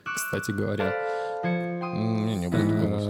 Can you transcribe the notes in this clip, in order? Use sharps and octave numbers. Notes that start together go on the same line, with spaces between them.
C#6 D6 E6 F#6 G6 C#7
A4 B4 C5 D5 F5 A5
F3 C5 G#6 C#7
G5 C6 D#6
D#3 E3 G#3 B3 E4